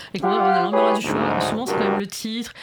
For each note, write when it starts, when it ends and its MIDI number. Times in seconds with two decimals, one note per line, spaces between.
0.22 0.65 65
0.22 0.65 67
0.22 0.65 78
0.72 0.95 64
0.72 0.95 67
0.72 0.95 68
0.72 0.95 71
0.72 0.95 73
1.05 1.55 30
1.05 1.55 38
1.05 1.55 44
1.67 1.97 30
1.67 1.97 38
1.67 1.97 43
1.67 1.97 66
1.67 1.97 67
1.67 1.97 70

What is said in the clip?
et qu'on a l'embarras du choix, souvent, c'est quand même le titre.